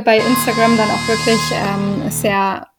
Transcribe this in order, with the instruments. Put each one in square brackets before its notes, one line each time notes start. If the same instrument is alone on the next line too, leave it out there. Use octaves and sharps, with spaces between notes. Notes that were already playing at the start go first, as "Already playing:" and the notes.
[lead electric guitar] D#2 A#2 [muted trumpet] G#4 [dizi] C6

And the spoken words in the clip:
bei Instagram dann auch wirklich ähm, sehr,